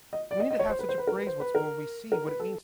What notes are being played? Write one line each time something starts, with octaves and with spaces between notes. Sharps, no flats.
D#5
D5
D#5
D#5
C#5
C5
B4
C5
B4
A#4
B4
C5
B4
A#4
A#4
B4
A4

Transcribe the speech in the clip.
We need to have such a praise once more when we see what it means